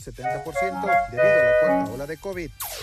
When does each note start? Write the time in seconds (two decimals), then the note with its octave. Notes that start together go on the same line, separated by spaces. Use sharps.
0.24 C#3 D#5 F#5
0.55 C#5 F5
0.71 F#3 C#4
0.87 C#5 F5
1.18 C#3 B4 D#5
1.65 F#3 C#4